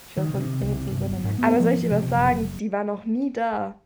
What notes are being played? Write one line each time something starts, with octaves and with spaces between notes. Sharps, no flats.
D#3
C3
C2
G1
G#2
B3
F3
C3
F#1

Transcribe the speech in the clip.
Ich habe vor, die fallen jetzt so übereinander. Aber soll ich dir was sagen? Die war noch nie da.